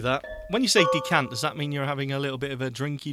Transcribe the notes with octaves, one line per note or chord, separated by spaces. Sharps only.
D#5
C5 A5 C#6 D6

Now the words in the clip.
that. When you say decant, does that mean you're having a little bit of a drinky